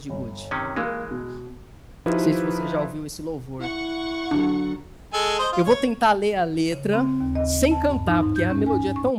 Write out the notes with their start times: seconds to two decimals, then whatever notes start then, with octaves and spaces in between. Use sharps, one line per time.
0.10 G1
0.51 C3 D#3 C#4
0.76 E3 G#3 A#3
1.11 B2
2.06 F3 D#4 E4 F#4 G4 B4
3.61 E4 F#5 C#6
4.31 D3 F#3 D4
5.14 G#3 A4 G#5
5.39 C5 D#5
5.52 F4
5.66 C#5
6.72 C#3
6.94 C4
7.21 D#2
7.35 D#5
7.71 A5
7.90 G2
8.07 D#4
8.23 G#2
8.36 G6
8.50 C#4
8.66 G#5
8.96 C#6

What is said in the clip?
de Gude. Sei se você já ouviu esse louvor. Eu vou tentar ler a letra sem cantar, porque a melodia é tão